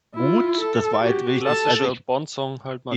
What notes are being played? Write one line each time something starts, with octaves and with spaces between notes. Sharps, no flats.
E4 F4
A4
F#4 G4
A4 A5